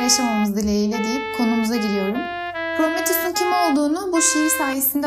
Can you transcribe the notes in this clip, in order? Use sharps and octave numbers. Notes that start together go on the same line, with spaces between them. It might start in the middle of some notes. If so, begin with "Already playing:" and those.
Already playing: G#4
A4
G#4
F4
E4
G#4
C5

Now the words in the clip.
yaşamamız dileğiyle deyip konumuza giriyorum. Prometheus'un kim olduğunu bu şiir sayesinde